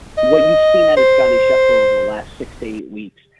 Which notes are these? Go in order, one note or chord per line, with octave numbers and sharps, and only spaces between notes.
D#5
C5